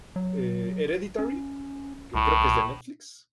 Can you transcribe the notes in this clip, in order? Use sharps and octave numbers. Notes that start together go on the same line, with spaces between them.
F#3
C#4
C2 A2